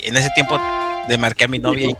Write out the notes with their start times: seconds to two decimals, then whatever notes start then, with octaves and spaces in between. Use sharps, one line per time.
0.16 E5 F5 G5
0.48 F4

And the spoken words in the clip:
En ese tiempo le marqué a mi novia y...